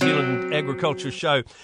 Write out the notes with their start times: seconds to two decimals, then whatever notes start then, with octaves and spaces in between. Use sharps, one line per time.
0.01 F#3 C4